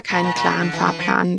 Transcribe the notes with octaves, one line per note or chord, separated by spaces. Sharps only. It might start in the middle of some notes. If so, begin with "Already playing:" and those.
A#2
A#2
A#2
C#3
D3
E3
E3
F3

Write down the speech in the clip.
keinen klaren Fahrplan.